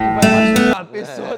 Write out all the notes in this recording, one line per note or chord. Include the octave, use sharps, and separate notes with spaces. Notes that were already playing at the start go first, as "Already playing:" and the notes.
Already playing: A2
A3
B3